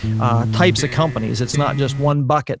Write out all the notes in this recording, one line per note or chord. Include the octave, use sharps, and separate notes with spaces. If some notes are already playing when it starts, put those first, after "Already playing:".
A2
B2
C#3